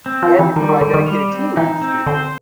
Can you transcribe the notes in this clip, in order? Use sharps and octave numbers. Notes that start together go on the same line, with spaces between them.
C4
F3
D#4
E3
D#3 G3
D#3
D3 G3
D#3
G3
C4
E3 D#4
C4
D3 C5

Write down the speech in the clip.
and you provide dedicated teams, which is pretty cool.